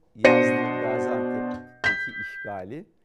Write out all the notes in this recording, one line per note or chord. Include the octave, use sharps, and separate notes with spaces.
B2 D4 C5 A#6 C#7 D#7
G6 B6